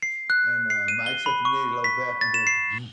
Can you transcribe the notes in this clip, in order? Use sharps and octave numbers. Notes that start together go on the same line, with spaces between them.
C7
F#6
C7
D#7
G7
B5
C#6
B6
A6
E7
C7